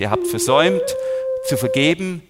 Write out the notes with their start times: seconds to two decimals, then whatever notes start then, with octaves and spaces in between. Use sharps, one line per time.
0.12 F#4
0.20 F4
0.47 B4
0.83 C#5
0.88 C5